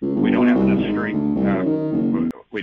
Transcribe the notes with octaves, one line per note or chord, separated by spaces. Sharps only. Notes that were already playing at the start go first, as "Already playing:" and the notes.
C#2
G1
B2
C2
G#1
G#2
D2
C2
F#2
D#3
F#1
E2